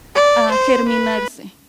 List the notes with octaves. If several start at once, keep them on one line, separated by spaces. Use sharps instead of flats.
D5
C5
B4